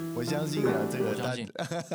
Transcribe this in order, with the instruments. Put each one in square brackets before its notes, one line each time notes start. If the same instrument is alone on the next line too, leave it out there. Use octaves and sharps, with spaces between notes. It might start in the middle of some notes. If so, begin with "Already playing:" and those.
Already playing: [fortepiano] E3
F3
G#3
[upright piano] C3 E3 A3 D4 F#4 [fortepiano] G3
[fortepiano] G3